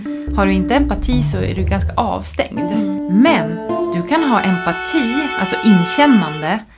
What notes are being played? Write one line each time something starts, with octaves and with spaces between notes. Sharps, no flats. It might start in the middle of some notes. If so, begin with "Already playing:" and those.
D4
C#2
D4
A#1
D1
D3
G2
D#2
E2
D4
A3
F4
F#4 A4